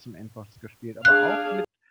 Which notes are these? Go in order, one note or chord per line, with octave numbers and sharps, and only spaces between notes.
D4 G#4 F5 F#6